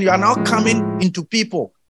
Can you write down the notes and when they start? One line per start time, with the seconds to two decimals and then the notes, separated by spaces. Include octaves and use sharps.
0.07 A2
0.36 F3 G#3
0.65 A2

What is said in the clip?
you are now coming into people.